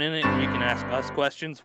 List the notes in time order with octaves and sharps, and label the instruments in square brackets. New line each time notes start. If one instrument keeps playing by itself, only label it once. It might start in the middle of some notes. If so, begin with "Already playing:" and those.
[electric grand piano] G1 G2 C4 C#6 A6 E7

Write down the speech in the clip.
in it, and you can ask us questions.